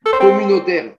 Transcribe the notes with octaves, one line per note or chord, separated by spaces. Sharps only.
A4
C5
C4